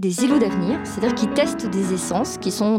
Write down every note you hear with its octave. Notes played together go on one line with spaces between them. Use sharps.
B3
C#2 C#4
C#2
F#1
F#1
A#3
C#2 B3
C#4
C#2
C#4
B1 E4
B1
E2
E2
A#1 F#4
G#3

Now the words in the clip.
des îlots d'avenir, c'est-à-dire qu'ils testent des essences qui sont